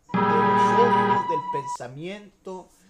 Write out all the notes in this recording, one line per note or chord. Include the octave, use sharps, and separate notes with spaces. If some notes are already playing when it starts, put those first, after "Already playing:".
A#2 F#3 G3 G#4 B5